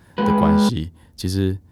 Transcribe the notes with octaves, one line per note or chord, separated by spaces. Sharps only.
G#3 B4